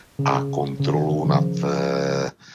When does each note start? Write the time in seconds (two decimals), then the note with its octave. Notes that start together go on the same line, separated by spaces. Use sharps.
0.19 C#3
0.80 C#3
0.94 D#3
1.09 D#3
1.25 C#3 F3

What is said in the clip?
a kontrolu nad eh,